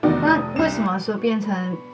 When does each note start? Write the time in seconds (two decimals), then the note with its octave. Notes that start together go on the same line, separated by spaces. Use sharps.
0.03 F1 E2 D#3 D#4 F#4 D5
0.25 F1 D#6
0.56 C2 D4 E7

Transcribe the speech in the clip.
那为什么说变成